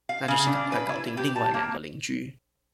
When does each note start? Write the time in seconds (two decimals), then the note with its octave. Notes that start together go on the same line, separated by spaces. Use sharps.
0.09 F5
0.28 C#3
0.47 D4
0.72 B4
0.89 E4
1.17 G4
1.36 A5
1.54 A#3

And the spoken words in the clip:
那就是赶快搞定另外两个邻居。